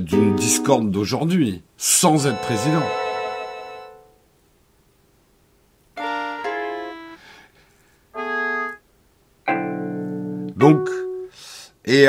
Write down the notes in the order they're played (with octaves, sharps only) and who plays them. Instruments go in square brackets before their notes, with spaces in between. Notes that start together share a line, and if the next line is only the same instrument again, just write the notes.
[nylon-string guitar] B3 D#4 G4 G#4
[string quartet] A4 B4 C5 E5 F#5 E6
[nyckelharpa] D4 A#4 [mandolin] F5
[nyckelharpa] E4 [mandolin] F4 G#4 C5
[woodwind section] A3 B3 G#4
[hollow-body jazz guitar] B1 D3 F#3 E4 C5 G5
F#4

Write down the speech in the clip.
d'une discorde d'aujourd'hui, sans être président. Donc, et